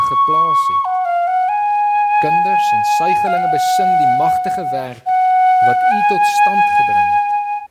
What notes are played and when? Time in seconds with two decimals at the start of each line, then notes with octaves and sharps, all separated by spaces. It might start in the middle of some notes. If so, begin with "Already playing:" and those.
Already playing: C#6
0.85 F#5
1.05 F5
1.27 F#5
1.49 G#5
3.27 F5
3.37 F#5
5.06 F#5
5.91 G#5